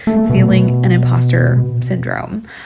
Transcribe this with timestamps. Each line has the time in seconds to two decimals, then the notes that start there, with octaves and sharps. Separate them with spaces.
0.07 A3
0.30 B2